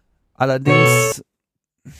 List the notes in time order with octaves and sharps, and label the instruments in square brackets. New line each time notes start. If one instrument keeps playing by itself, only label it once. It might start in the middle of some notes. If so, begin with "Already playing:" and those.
[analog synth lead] B2 [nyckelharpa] A4 C#5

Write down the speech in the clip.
Allerdings